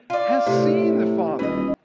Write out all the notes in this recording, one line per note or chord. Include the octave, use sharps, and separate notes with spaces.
F4 D5
A2 C3
D#1 E3 D#5